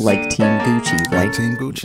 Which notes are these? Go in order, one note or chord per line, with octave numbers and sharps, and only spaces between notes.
D3 G3 A#3 D#7
B3 C#4 C#5 D#5 E5 A5
A#3 G#4
D#3 B3 A#6
C#4 A4 A#4 A6